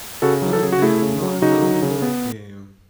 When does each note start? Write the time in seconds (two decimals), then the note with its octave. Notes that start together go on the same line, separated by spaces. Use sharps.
0.22 C#3 F#4 A4
0.42 F#3
0.53 A4
0.62 C#3 G#4
0.72 F#4
0.82 A3 E4 G#4
1.02 C#3
1.22 F#3
1.42 C#3 D#4 F#4
1.62 F#3
1.82 C#3
2.02 B3